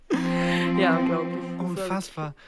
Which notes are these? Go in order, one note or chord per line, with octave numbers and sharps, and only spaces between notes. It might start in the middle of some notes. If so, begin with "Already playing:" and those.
F3 C4